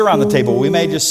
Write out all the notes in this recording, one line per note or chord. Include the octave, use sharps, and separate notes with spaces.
G#3
G3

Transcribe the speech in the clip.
around the table. We may just